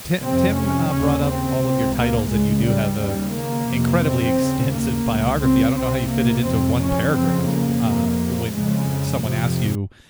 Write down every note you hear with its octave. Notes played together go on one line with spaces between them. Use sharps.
F2 C3 C4
C#4
D#2 C#3 C#4
C4
C#2 C3
A#3
C#2 C#3 G#3
G3
D#2 C#3 G3
A#3
F2 C3
C4
D#2 C#3
A#3
C#2 C#3
C4
C2 C3 C4
A#3
F2 C3 C4
C#4
F2 C#3 C4
A#3
F2 C3
F2 C#3 G#3
F2 C3 F3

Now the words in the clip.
Tim, Tim uh, brought up all of your titles, and you do have a incredibly extensive biography. I don't know how you fit it into one paragraph uh, when someone asks you,